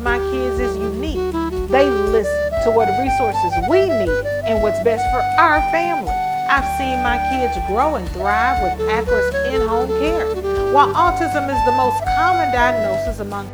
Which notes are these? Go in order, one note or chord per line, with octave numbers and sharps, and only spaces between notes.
G4
F#4
E4
F#4
G4
D5
E5
F#5
G5
A5
G5
F#5
E5
E5
B4
D5
E5
E5
F#5
G5
F#5
G5
E5
F#5
A4
B4
C#5
A4
A4
A4
F#4
G4
F#5
A5
E5
F#5
E5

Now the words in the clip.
my kids is unique. They listen to what resources we needed and what's best for our family. I've seen my kids grow and thrive with ACRA's in home care. While autism is the most common diagnosis among